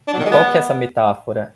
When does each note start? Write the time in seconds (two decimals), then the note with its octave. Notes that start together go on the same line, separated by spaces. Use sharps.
0.08 D4
0.14 F#3
0.20 D#3
0.26 G#3
0.31 B3